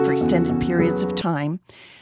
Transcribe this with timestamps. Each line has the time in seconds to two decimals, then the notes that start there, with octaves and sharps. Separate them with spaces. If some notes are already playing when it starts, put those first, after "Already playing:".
Already playing: C#3 F#4 A4
0.21 E2
0.50 E2
0.78 F#3 G#4 B4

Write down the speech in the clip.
for extended periods of time.